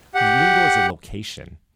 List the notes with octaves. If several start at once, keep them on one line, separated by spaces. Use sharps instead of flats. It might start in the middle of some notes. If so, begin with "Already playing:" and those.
G4 F#5